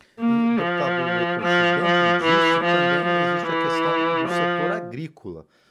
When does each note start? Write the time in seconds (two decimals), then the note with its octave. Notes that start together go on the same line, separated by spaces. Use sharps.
0.19 A#3
0.59 F3
1.42 F3
1.83 F3
2.23 E3
2.64 F3
3.06 F3
3.47 E3
4.28 F3